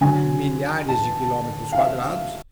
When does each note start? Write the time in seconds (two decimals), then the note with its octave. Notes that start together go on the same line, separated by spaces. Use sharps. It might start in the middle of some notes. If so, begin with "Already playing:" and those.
0.01 D3 F#3 G#5
0.89 A5
1.72 F5
1.78 E5